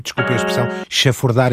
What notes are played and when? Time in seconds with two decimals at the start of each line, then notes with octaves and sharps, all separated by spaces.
0.18 F#3 G#3 C#5 F6